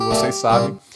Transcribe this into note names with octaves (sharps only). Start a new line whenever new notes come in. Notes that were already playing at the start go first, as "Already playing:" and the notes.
Already playing: G4
A#2 A3
A#2 G3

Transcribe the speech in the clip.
vocês sabem,